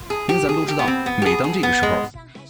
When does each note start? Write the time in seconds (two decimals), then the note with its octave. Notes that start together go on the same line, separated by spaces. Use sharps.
0.10 G#4
0.29 G4
0.49 G#4
0.68 G4
0.79 B3
0.88 C4
1.06 B3
1.22 G4
1.26 G#4
1.44 G#4
1.63 B3
1.83 G#3